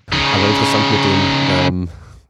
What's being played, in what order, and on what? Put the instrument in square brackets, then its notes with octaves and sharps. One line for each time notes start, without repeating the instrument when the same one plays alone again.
[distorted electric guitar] C#3 D#4